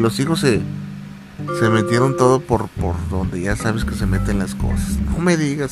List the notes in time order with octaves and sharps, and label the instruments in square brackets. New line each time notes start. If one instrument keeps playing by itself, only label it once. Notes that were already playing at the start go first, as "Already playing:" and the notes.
[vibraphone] F4 C5 D6
[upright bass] E2
C#3
C4
D2
G1
C#4
D#1
C#2
F3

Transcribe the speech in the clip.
los hijos se, se metieron todo por, por donde ya sabes que se meten las cosas. No me digas,